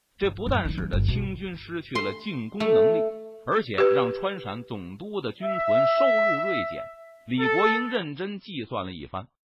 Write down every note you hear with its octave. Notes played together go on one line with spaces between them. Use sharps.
G1
F#2 A2
D#3 D#4
E3 F#3
G1
B2
C6
A3
G4 B4
E5
A4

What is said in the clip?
这不但使得清军失去了进攻能力，而且让川陕总督的军屯收入锐减。李国英认真计算了一番。